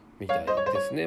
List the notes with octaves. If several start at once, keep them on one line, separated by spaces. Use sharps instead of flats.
C#5 F5
C5 D#5
C#5
C5
C#5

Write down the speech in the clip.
みたいですね。